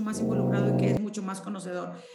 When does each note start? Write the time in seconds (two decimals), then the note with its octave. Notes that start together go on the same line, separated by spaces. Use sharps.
0.11 E2 C3 D#3 F#3 A#3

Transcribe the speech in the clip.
más involucrado y que es mucho más conocedor,